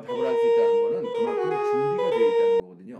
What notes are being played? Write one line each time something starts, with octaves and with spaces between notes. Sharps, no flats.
B4
A#4
B4
A#4
G#4
F#4
G#4
B4
A#4